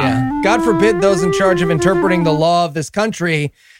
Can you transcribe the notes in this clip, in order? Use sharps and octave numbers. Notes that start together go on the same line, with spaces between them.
C4
D4
E4
F4
G4
F4
G4
F4
G4
F4
F4
D4
E4
D4